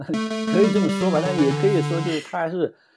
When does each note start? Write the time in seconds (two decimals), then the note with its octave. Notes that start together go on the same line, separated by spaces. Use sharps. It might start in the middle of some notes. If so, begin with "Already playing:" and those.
0.14 A3
0.30 A3
0.48 A3
0.64 G3
0.76 G3
0.89 G3
1.01 F#3
1.15 E3
1.25 D3
1.38 E3
1.50 D3